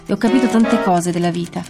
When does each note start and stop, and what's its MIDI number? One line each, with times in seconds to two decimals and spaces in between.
0.28 0.55 54
0.28 0.55 63
0.28 0.55 66
0.64 0.81 60
0.64 0.81 61
0.64 0.87 70
0.64 0.87 75
0.64 0.87 76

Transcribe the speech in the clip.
E ho capito tante cose della vita.